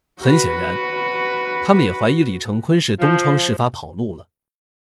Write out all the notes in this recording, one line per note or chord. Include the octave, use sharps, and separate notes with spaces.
F#4 B4
F3